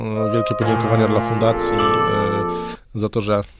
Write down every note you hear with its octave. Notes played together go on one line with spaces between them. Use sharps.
C5 D#5
A#2 A3 G#5
A#1 F2 A4
D6 E6 F#7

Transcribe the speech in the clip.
e, wielkie podziękowania dla fundacji za to, że,